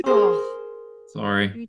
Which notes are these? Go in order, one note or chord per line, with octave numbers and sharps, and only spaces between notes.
G#4 A#4 C5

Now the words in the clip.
oh. sorry.